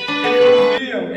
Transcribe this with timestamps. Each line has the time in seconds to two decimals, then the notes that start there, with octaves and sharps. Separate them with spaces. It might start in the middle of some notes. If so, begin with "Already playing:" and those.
Already playing: B4
0.08 D4
0.24 B3
0.41 A3
0.58 G#3